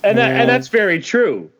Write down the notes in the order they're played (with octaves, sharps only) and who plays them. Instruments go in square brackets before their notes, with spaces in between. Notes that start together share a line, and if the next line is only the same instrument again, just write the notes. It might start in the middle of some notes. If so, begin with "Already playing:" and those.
[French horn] C3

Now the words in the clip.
And that, and that's very true.